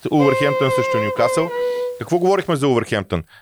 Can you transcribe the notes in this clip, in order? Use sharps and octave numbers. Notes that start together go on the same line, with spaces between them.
C5
C5
B4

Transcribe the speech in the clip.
Увърхемптън срещу Ньюкасъл. Какво говорихме за Увърхемптън?